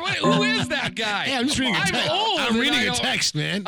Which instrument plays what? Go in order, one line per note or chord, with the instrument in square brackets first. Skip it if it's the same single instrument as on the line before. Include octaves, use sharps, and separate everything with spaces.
[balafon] E3 B3 D5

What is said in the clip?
What, who is that guy? Hey, I'm just reading a I'm text. old. I'm reading I a don't- text, man.